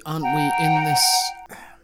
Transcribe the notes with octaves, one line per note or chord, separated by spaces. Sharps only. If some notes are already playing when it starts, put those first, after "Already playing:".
F#5 G5 A#5